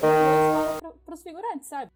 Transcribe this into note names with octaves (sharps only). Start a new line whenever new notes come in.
D#3